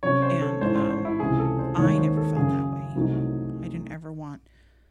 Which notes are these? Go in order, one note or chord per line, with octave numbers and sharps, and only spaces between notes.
C3 F#3 C#4 F#4 C#5
C5
A4
A1 G#2 E3 G#3 C5
C5
C5
E4
C#2 C3 E3 G#4
A4
C5
D#2 D#3 G#3 C4 C#5
C5
A4
F#1 F#2 C#3 G#4
C2 C3 F#3 A3 D#4